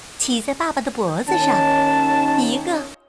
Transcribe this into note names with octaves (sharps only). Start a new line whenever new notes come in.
D#2 D#3 C#4 A5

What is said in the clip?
骑在爸爸的脖子上，一个